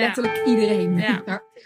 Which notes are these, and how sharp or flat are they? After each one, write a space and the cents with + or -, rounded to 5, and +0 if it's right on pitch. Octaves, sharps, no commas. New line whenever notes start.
A4 +0 G5 +10